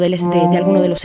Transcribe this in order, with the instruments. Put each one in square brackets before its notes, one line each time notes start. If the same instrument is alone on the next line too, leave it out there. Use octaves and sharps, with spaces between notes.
[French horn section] F3
D4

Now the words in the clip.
de, de, de, alguno de los